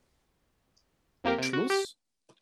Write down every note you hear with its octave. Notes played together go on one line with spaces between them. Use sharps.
F2 A#3 G4 A#4
C3 D7
F#4
G4